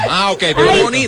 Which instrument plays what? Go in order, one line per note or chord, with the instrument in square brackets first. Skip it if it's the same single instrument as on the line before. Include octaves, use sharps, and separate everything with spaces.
[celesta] A4